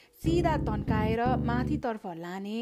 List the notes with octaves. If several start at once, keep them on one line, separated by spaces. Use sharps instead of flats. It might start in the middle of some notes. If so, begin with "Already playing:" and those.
G#1 C#2 G#2
C2 F2 A#2
D2 B2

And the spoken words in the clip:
सिधा तन्काएर माथितर्फ लाने